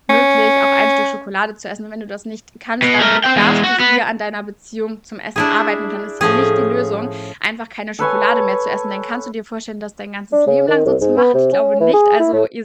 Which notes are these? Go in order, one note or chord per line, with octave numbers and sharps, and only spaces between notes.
C#4
B2
A3 A#4
C5 G5
E2 G#3
F#4
B3
D4 E4 G#4
A2 F3 C#4 G#4
A4 B4 C#5 G#5
D4
C#3
D#3
C2
G#2
B3
C3
C#4
E3
G#4
E4
A2